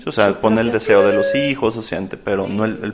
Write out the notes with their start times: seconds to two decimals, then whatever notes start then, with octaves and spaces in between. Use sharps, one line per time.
0.86 A4
0.97 C#5
1.09 C#5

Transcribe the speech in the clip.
O sea, Su pone el deseo de los hijos, o sea, pero no el, el